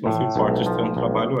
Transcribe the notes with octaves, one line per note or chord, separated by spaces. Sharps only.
A2
B1
F3
B1